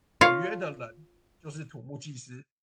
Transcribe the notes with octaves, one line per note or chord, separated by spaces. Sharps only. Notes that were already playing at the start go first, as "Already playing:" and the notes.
F4 C#5 F5